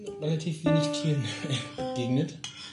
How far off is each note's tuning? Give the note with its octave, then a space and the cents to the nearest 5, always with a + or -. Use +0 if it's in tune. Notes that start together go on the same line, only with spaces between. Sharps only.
G4 +35
D4 +0
C4 -30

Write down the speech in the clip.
relativ wenig Tieren begegnet.